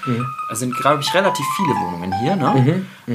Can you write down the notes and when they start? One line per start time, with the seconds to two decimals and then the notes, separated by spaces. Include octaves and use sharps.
0.03 E6
0.20 D#6
0.39 D#6
0.72 E6
0.91 D#6
1.07 A5
1.24 B5
1.42 C6
1.51 D6
1.59 B5
1.68 A5
1.76 G#5
2.12 G5
2.29 G5
2.47 G#5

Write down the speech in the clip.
Mhm. Es sind, glaube ich, relativ viele Wohnungen hier. Ne? Mhm.